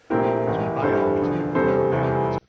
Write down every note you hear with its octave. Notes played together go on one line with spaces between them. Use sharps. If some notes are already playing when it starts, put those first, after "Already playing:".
A#1 A#2 A3 C4 E4 G4 A#4
A1 A2 E3
A1 G2 E3 G3 A4 C5
E1 E2 D3 F3
E2 C3 G3 A4 C5
F1 E2 E3 G3